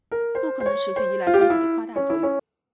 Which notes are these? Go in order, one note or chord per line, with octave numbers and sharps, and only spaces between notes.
A#4
C5
C5
C#5
C5
F4
G4
F4
E4
C#4
E4
C#4